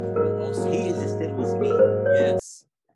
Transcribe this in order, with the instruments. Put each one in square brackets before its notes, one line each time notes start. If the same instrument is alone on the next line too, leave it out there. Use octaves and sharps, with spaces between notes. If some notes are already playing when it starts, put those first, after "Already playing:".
Already playing: [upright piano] G#2 F#3 A#3
[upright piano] G#2 [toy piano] A#4
[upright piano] F#3 A#3
G#2
F#3 A#3
[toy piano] G#4
A#4
[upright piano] G#2 [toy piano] C5
[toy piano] C#5
[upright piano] F#3 A#3